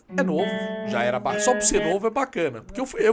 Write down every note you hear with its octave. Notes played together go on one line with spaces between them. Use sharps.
F#3
G3 A3
G#3
G#3 A3
G#3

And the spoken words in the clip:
é novo, já era ba- só por ser novo é bacana, porque eu fui, eu